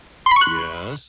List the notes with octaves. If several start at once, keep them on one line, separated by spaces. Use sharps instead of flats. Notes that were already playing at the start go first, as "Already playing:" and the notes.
C6
B5
C#6
F#6